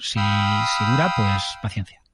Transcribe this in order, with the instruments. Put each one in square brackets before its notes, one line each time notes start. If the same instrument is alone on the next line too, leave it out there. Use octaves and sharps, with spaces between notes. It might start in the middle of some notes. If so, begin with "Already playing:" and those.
[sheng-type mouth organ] F5 G5 B5 D#6 E6 G6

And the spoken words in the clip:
Si, si dura, pues paciencia.